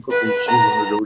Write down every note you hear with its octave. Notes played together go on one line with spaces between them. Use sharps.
B4
A#5